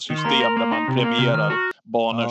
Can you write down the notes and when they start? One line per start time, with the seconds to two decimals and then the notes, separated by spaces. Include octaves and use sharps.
0.10 D#3
0.18 C6
0.25 A#3 A#5
0.40 A#4
0.57 A#3
0.72 D#4
0.88 C3
1.03 A#3
1.18 C3 F6
1.34 D#3 F6
1.50 F#4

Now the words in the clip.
system där man premierar banor ja.